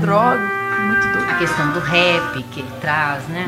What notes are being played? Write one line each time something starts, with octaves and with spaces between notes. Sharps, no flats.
G4
F4
D#4
D4
D4
D#4
D4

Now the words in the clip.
droga muito doido. A questão do rap que ele traz, né?